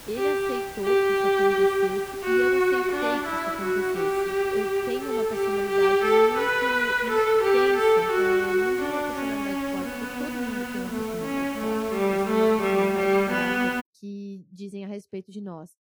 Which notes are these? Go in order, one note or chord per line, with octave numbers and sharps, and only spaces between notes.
G4
G4
F#4
D4
E4
F#4
G4
A4
G4
G4
A4
B4
A4
G4
A4
F#4
F#4
D4
C#4
B3
A3
C#4
A3
G3
A3
G3
G3
B3